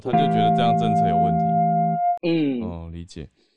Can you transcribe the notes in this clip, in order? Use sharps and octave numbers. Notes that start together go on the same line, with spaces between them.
E3 A3 G4 F5